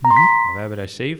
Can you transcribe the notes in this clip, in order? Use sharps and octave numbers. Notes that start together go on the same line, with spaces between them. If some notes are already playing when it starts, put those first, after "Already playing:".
A#5
C6
B6